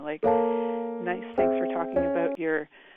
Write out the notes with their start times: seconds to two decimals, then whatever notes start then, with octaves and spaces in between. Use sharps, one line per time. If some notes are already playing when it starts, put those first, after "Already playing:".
0.23 A#3 A4 C#5 F5 A5
1.38 C4 G#4 C5 E5 G5
1.96 C#4